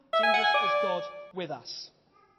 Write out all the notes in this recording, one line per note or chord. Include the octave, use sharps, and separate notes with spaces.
E5
G#5
F#5
G#5
D5